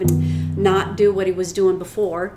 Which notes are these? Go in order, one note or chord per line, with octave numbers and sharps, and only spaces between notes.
F#2 D#3 B3